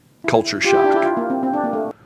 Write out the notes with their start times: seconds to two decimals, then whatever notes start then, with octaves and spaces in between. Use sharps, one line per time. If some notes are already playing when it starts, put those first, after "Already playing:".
0.24 E4
0.64 F4 G4
0.74 E4
0.84 D4
0.94 E4
1.03 F4
1.17 A#3
1.30 C4
1.43 C4
1.53 D4
1.64 A#3
1.73 A3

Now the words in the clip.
Culture shock.